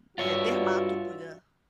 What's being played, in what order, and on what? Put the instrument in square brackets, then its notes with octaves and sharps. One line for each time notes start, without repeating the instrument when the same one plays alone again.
[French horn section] G2 F#4 [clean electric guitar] F4 C#5 E5